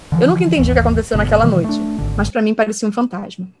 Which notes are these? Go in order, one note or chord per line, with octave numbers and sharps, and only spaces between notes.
D3 E3 F3
G#1 D#2 E3
G1 B2 D3
B2 D#3 E3 G#3
A3 D4
G#1 D3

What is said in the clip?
Eu nunca entendi o que aconteceu naquela noite, mas para mim parecia um fantasma.